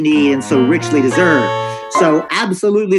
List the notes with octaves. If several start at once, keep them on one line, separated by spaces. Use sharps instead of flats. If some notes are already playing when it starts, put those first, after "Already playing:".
G#2 F7
A#2 A#3
F4
A4 C#5 D#6 G#6 A#6
D4 F#4 E5 C6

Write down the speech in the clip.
need and so richly deserve. So, absolutely,